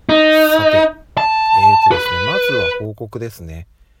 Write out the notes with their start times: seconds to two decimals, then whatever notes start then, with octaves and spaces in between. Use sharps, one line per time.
0.09 D#4
1.17 A5
1.92 B4